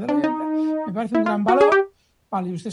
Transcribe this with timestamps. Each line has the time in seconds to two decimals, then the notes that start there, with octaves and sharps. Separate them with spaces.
0.09 D4
0.24 D#4
1.15 E4
1.26 F4
1.48 F#4
1.61 G#4
1.72 G4